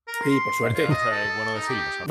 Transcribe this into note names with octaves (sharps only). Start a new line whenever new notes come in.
A#4
C6
F4
D#5
A4
D#4
G4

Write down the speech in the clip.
Sí, por suerte. O sea, es bueno decirlo. ¿sabes?